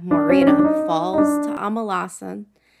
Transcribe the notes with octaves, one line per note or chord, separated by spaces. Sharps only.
D4
C#4
C#4
D4
D4
D#4
D#4
D4